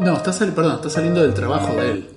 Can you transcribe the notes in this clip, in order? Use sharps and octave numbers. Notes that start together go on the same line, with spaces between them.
C4 D#5
C4
D#3
G#1 D#5
G2
G3 F5
D#5
C#5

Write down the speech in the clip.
No, está sal- perdón, está saliendo del trabajo de él.